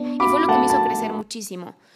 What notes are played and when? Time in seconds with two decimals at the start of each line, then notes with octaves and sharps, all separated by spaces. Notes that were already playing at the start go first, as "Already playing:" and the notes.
Already playing: B3 D4
0.20 F#4 B5 D6
0.48 A3 F#5 A5
0.70 A5